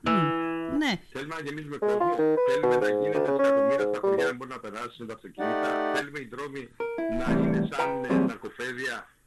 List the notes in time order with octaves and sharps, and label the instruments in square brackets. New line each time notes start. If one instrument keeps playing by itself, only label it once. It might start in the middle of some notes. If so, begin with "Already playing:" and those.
[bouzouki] E3
[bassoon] G#3
F4
D#3
B4
B2
G#2
D2
C#3
C#4
G#2
G3
E2
[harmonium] A3 D#4 G4 D5 F#5
[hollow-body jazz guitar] A#4
E4
E2 A2 C3 E3 G3
B4 G5 A#5
E2 F#3 G3 C4 G#4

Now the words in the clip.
Μμ. Ναι. Θέλουμε να γεμίσουμε κόσμο. Θέλουμε να γίνεται της κακομοίρας στα χωριά να μπορεί να περάσει με τα αυτοκίνητα. Θέλουμε οι δρόμοι να είναι σαν ε, ναρκοπαίδια